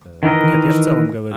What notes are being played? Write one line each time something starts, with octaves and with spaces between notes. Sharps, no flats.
D#3 E3 A#4 D#5